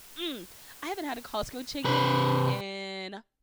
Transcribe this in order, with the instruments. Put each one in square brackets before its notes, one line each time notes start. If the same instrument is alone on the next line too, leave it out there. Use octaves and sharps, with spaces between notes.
[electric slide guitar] C3 B4 C5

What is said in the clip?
mm, I haven't had a Costco chicken in